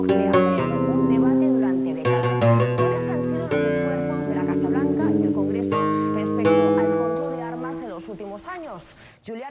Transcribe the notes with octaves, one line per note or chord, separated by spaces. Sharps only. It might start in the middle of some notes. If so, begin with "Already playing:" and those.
Already playing: F#2
G3
F#3
E2 C3
B2
B2
A#2
B2
E2 B2
F2 D3
F#2
G#2
G2
G#2 D#3
E3